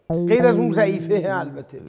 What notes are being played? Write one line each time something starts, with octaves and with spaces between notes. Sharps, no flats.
E3
F3
F3
E3
C3
C#3